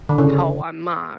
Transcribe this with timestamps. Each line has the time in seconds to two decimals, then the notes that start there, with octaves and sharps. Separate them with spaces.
0.09 D3
0.18 C#3